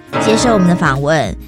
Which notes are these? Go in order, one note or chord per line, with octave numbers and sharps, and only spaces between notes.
A2 D3 G#3 C#4 D#4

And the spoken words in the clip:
接受我们的访问。